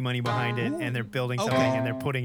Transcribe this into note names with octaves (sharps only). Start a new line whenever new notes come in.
G#3
C3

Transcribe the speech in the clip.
money behind it and they're building something okay. and they're putting